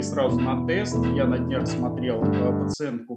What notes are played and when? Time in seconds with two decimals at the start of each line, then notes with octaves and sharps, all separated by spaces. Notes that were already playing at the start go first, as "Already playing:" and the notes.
Already playing: G2 D3 A3 D4
0.27 E2 B2 B3 E4
0.92 E2 B2 A3 E4
1.56 A2 E3 A3 D4
2.21 G2 D3 A3 D4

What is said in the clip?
сразу на тест. Я на днях смотрел э, пациентку,